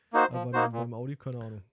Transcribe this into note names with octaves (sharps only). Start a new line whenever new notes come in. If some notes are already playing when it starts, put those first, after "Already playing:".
A#3 D#4 F#4 C5
F3
A#3 D#4 F#4 C5
A#2